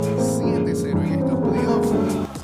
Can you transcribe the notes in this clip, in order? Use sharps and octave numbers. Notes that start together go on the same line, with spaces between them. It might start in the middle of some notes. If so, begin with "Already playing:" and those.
Already playing: A2 E3 G#3
A#3 C4
F#2 D3 F3 G#3 A#3
G2 E3 G3
C#4
C4
B3
F2 D3 F#3 G#3 A#3
B3
G#3 A#3
G2 D3 F#3 A3